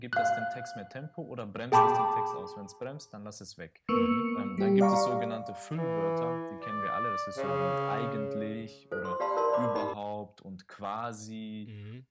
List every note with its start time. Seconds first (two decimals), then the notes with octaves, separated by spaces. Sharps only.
0.13 F5 F#6
1.72 G#4 G5 A5 B5 D6
3.89 A#3 B3 C#6 E6 C#7
4.58 G3 G4
4.81 D5 F5 A#5 C#6
5.77 E3
6.61 D5
7.38 C#3
8.92 A4 C5
9.05 C6
9.20 G4 D5 F5 A5 B5 C6
9.37 A#4 D5 A5 C6
9.53 D5 B5 D6
9.75 D#4 G4 B5